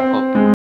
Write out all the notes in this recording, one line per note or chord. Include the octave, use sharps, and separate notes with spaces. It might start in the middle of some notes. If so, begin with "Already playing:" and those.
Already playing: C4
G#3